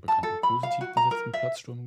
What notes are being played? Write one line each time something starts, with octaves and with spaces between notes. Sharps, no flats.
A5
A4
B5
F5
F#4
A#5
A#4
E5